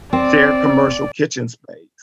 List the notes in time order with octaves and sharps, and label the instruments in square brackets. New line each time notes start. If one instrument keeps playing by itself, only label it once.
[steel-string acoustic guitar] C4 [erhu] D5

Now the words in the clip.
shared commercial kitchen space.